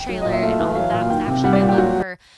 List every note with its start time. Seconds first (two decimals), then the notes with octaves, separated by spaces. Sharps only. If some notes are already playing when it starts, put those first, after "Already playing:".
Already playing: G5
0.09 F#3
0.22 A#2 D#5
0.32 E5
0.42 A3 F5
0.59 E3
0.75 F#3 F5
0.92 A#2
1.10 D#3 G5
1.27 C3
1.44 G3 F#5
1.53 D5
1.61 A#2
1.69 G4
1.78 F#3 F#4